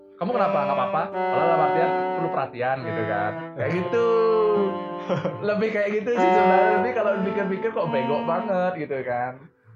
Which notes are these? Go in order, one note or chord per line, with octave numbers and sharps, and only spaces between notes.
G3
F#3
E3
F3
F#3
A3
A#3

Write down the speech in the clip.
kamu kenapa? Nggak apa-apa. Kalau dalam artian aku perlu perhatian gitu kan. Kayak gitu. Lebih kayak gitu sih sebenarnya. Tapi kalau pikir-pikir kok bego banget gitu kan